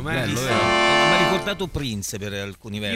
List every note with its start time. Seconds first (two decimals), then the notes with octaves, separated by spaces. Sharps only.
0.48 A3 C4 F4 D5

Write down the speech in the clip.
Bello, vero? Ma mi ha ricordato Prince per alcuni versi.